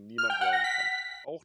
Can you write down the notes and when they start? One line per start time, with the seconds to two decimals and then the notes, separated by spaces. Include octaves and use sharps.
0.18 F6
0.30 G5
0.41 F#5
0.53 A#6
0.64 B6